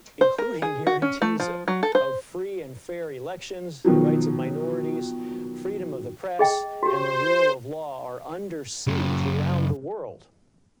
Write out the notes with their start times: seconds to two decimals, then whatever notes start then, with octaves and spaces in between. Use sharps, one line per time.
0.21 C5
0.38 A#4
0.62 G#4
0.87 F#4
1.02 C#4
1.22 A3
1.40 F3
1.68 F#3
1.83 A4
1.95 C5
3.85 B2 D#3 F3 F#3
6.39 G#4 D#5 G5
6.83 F#4 G4 C5
8.87 F#2 C#3